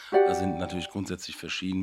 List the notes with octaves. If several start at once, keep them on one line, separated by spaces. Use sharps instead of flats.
F#4 G4 D5 F#5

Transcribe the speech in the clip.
äh, sind natürlich grundsätzlich verschieden.